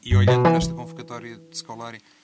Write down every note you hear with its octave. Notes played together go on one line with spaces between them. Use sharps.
G2
B2
E3
E3